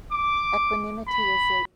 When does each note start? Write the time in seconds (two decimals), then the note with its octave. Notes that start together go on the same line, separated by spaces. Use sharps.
0.11 D6
1.08 B5